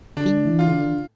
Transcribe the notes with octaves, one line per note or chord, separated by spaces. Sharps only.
D3 D4
E3
F4
D3